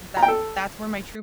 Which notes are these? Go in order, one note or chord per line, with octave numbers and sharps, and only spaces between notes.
A#5
G5
A4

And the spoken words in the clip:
that, that that's where my true